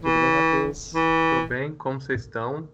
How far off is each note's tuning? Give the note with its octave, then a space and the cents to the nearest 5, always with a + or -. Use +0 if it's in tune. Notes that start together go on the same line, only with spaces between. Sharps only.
E3 -25
E3 -20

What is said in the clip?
Tudo bem, Matheus? Tudo bem, como vocês estão?